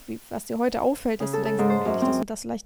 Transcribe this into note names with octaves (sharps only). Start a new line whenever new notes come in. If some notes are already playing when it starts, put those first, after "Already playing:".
C#3
A4
A4
G#2
C5
F#2
C4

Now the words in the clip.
Wie, was dir heute auffällt, dass du denkst, na, hätte ich das und das vielleicht